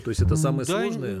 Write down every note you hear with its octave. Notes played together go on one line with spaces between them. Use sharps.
F#2
F2
D#3